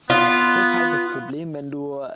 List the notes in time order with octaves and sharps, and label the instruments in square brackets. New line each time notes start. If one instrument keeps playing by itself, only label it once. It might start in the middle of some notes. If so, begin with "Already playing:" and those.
[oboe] B3 [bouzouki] F4